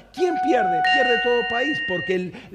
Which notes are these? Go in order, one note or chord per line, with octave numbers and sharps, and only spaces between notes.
F#5
A#6 F7